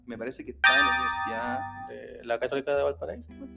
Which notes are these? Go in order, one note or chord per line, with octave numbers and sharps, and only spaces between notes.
G5 A#5 D6 D#6 A6